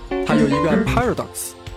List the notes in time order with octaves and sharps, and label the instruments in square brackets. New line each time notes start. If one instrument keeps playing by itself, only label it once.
[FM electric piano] C#4 F#4
A3 A#3 D#4 C5
D4 B4 C6
F#3 G3 A3 A#3
B1 C3